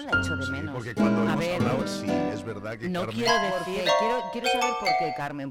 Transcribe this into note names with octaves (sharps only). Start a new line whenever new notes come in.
F#2 C4 F6
G#3 A#3 C#4 D#4 E4
B2 D3 D#3 A#3
G3 D#4
D#3 F#3 B3 D4 E4
E5 F5 A5 B5 C6 G#6
C5 D5 E5 F5 A#5 C#6
A#4 C5 F#5 D#7 G7
A5 D6 C#7
E5 F#5 C7